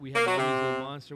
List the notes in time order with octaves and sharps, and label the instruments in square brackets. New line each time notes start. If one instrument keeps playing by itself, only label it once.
[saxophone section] A#3
F#3
C3